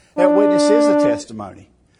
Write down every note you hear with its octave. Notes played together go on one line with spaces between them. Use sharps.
D4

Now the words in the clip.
that witness is a testimony.